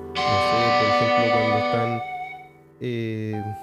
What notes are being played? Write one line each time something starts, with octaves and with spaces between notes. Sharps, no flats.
B3 D5 F#5 C6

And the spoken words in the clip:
no sé, por ejemplo, cuando están eh,